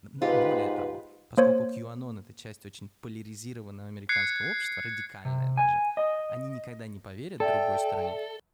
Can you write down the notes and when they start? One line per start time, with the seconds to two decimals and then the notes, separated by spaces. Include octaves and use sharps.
0.22 G#2 F4 G4 B4
1.37 A#3 C5 C#5
4.09 F#6 G#6 C7 C#7
5.25 C3
5.57 G#5
5.97 D#5
7.40 A4 D5 E5 G5